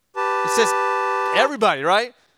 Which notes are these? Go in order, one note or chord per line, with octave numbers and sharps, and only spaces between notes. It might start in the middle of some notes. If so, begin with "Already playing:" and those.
G4 B4 A5